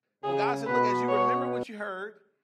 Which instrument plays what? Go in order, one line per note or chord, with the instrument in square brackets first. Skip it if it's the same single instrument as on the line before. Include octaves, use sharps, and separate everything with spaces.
[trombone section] C#3 [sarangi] G#4
[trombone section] B2 [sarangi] B4
[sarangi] C#5